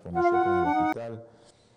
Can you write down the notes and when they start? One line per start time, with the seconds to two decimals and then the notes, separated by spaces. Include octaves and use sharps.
0.13 F4 F#5
0.22 F5
0.31 F#5
0.44 F4
0.65 D4
0.74 D#4